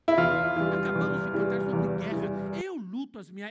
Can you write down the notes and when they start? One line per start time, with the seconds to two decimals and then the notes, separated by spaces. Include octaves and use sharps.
0.08 E4
0.18 E2 F4
0.56 E3 G3
0.95 E2
1.34 E3 G3
1.73 E2
2.12 E3 G3